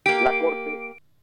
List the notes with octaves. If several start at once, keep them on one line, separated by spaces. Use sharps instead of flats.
A#3 G4 D7